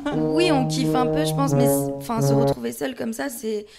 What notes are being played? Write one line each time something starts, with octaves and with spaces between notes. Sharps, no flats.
D#3
D#3
C#3
C#3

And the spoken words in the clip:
Oui, on kiffe un peu, je pense, mais enfin, se retrouver seul comme ça, c'est,